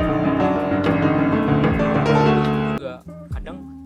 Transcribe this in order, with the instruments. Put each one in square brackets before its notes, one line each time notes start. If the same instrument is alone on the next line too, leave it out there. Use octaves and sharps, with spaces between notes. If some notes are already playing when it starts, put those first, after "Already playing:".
Already playing: [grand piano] A#1 D#4
D3
F#2
F#3 D4
F#1
G2
A1
D3 D#4
F#2
A3
D2
A1
A3 D5
D2 D5
A#4
D2
A4
A3 F#4